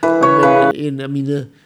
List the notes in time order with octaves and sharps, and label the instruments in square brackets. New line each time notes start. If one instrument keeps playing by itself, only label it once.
[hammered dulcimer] E3 B4
C#5
C#3 B4